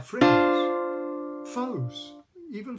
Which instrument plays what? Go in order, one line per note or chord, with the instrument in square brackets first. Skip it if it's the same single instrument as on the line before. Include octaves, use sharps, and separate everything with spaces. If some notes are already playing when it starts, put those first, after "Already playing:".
[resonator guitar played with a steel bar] D4 F4 C5